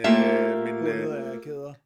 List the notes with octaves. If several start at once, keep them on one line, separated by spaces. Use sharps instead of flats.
A3 A#3 F4 G4 A#4 E5